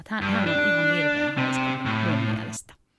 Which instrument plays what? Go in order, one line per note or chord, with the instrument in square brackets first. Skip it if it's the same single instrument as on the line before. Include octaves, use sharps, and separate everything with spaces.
[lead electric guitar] G2
D4
C3
A2